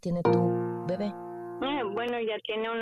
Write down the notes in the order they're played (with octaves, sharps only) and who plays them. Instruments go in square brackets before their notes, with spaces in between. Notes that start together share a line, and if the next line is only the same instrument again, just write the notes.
[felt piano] A#2 F3 [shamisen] A#4